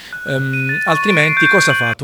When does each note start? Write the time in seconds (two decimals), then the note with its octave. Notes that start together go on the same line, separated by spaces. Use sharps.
0.13 F#6
0.27 F#6
0.53 D#7
0.69 A6
0.88 C#6
1.10 D7
1.23 C7
1.37 G6
1.51 G6
1.70 F#7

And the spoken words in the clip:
Um, altrimenti, cosa fate?